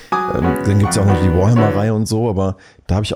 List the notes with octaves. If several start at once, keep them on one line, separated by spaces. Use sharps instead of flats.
F#3 G#5 D6 D#6
G#3 B3 C#4 F#4
F2 F#5 C#6
D#3 B3 D4 F#4
D3 E4 F#4 B4 C#5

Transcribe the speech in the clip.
Ähm, dann gibt es ja auch noch die Warhammer-Reihe und so, aber da habe ich